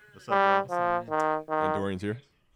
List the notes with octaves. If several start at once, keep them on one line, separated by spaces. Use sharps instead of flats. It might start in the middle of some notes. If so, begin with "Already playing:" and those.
G3
F3
D#3
D#3